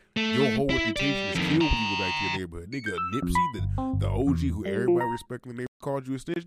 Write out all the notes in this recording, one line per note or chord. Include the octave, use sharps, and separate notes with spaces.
A3
E4
G4 D5
F2 D#3
G5 A#5
C#7
G6
E6
F2
B5
G1
C4
G1
E2
G3
F3
A#5